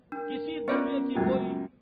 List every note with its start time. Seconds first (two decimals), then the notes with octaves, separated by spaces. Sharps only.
0.12 D4 A#4
0.68 B3 C#4 F4 B4 C#5 D5
1.15 C#2 F#2 A#2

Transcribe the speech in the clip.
کسی درجے کی کوئی